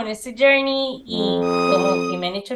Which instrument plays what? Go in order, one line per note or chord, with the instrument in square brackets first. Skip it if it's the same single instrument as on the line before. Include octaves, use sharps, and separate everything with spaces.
[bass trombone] F2
[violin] D#6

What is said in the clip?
en este journey y como que me han hecho